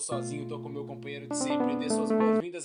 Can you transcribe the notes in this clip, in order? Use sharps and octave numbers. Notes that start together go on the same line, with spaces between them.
B2 A3 F4
D4
C4
D4
B3
A3
A3
A3